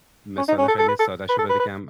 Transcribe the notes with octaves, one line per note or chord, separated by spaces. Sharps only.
C#4
D#4
C#4
A4
A4
B4
A4
B4
A4
B4
B4